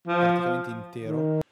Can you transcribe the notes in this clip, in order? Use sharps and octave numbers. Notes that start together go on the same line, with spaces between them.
F3
D#3